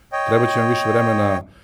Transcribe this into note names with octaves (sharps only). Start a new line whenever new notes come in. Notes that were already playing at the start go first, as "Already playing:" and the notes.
C#5 D#5 G5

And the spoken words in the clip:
Treba će vam više vremena